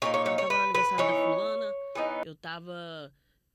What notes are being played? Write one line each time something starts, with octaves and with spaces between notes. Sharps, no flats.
A#2 A#3 D#4 C#5
C#5
C#5
C#5
B4
B4
E3 B3 D#4 C#5
E3 B3 D#4